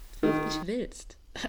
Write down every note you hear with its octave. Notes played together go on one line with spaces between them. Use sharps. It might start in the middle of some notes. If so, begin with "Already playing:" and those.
D#3